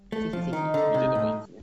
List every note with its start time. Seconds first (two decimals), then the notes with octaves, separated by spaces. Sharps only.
0.12 A3
0.33 F3
0.53 D#3 D#4
0.74 D3
0.94 C3
1.15 A2